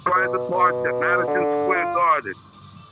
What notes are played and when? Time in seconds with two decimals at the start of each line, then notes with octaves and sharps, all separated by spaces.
0.15 B2
0.54 B2
1.28 D3
1.74 F4